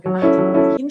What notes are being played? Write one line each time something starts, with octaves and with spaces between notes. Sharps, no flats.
F#3
C#4 E4 A4
F#3
C#4 E4 A4